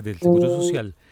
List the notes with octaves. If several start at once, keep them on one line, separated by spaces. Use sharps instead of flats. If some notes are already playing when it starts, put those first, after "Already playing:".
F3